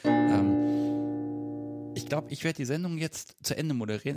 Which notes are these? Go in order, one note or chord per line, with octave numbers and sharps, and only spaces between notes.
D2 A#2 D4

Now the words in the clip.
Ähm, ich glaube, ich werde die Sendung jetzt zu Ende moderieren.